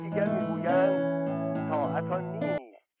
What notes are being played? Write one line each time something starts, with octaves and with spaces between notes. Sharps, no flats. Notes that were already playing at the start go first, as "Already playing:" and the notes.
Already playing: E3
G#2
A3
E3
E3 C#4
E3
A2
A2
E3
A2
D4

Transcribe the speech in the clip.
دیگر می‌گویند طاعتان نیست